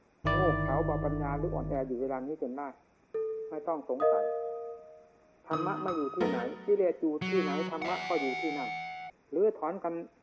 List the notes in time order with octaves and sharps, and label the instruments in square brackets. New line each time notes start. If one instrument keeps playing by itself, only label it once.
[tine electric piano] G1 D#3 E4 D5
[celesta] A4
A#4 D#5 F5 D#6
[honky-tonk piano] D#3 D#6
D#6
F#3 A3 B3 A4 A#4
[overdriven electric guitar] F#3
E5 F#5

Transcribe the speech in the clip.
โง่เขลาเบาปัญญาหรืออ่อนแออยู่เวลานี้จนได้ไม่ต้องสงสัยธรรมะไม่อยู่ที่ไหนกิเลสอยู่ที่ไหนธรรมะก็อยู่ที่นั่นหรือถอนกัน